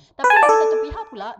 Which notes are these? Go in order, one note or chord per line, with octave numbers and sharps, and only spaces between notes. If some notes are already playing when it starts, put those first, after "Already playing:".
B4
G#5
A5
D5
A4